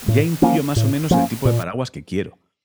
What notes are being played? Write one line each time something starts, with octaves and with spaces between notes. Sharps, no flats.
A2
F3 A#3 C#4
A2
F3 A#3 C#4
A#2